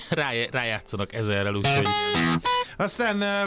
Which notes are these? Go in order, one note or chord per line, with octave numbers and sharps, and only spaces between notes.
C#3
G#4
E2
B4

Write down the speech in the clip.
rá, rájátszanak ezerrel, úgyhogy Aztán